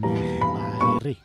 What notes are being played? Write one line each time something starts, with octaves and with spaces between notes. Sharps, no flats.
E2 B2 G3 A#3 A#5
B5
B2 G3 A#3 C#6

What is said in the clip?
e, ba, herri,